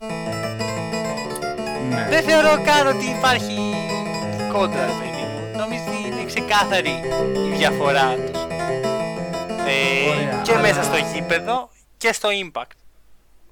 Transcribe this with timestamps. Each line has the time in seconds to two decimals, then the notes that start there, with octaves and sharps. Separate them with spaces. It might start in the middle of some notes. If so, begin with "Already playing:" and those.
Already playing: A3
0.10 E3
0.26 A2
0.32 E5
0.43 A2 D5
0.59 A3 B4
0.68 C5
0.77 E3
0.92 A3 B4
1.05 C5
1.09 D3
1.17 B4
1.25 D2
1.30 A4
1.42 D2 F5
1.58 A3
1.67 G#5
1.75 D3
1.91 E3 F5
2.07 C3
2.24 G#3
2.41 C2 G#5
2.57 E3
2.75 C3
2.90 G#3 D5
3.07 E3
3.15 C5
3.23 G#2
3.40 G#2
3.57 G#3
3.73 E3
3.89 G#3 B4
4.06 E3
4.14 B4
4.22 G#2
4.39 G#2 G#4
4.56 G#3
4.72 E3
4.77 F4
4.88 A3 E4
5.05 E3
5.14 D4
5.22 A2
5.37 A2
5.54 A3
5.71 E3
5.87 G#3 C4
6.04 B2
6.12 B3
6.20 E2
6.37 E2 B3
6.53 G#3
6.61 C4
6.70 B2
6.86 E3 E4
7.03 C3
7.11 E4
7.19 C2
7.35 C2 D4
7.52 E3
7.69 C3
7.85 E3
8.01 C3
8.18 E2
8.34 E2 E4
8.50 E3
8.59 F4
8.68 C3
8.83 A3 E4
9.00 E3
9.17 F2
9.33 F2 E4
9.49 A3
9.59 F4
9.66 E3
9.82 F3 E4
10.00 D3
10.07 C4
10.15 G#3
10.32 E2 G#4
10.49 F3
10.57 F4
10.65 D3
10.82 A3 G#4
10.99 E3
11.14 F2
11.31 F2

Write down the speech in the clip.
Ναι. Δεν θεωρώ καν ότι υπάρχει κόντρα, ρε παιδί μου. Νομίζω ότι είναι ξεκάθαρη η διαφορά τους. Ε, Ωραία, και αλλά... μέσα στο γήπεδο και στο impact.